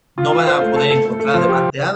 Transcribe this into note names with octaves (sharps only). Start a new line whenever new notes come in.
F4
F4
C5
A3
A4
A4
A3
A3
F3
G4